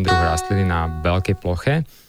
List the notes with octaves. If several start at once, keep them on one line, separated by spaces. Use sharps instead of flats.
F#4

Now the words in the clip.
druh rastliny na veľkej ploche